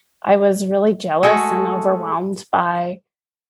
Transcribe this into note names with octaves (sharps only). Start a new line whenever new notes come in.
G#3 A3 F#4 A4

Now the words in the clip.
I was really jealous and overwhelmed by,